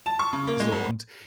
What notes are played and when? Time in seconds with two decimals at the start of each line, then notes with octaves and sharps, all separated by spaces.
0.06 A5
0.19 C#6
0.33 C#3
0.47 A#3
0.60 G#3
0.72 G#1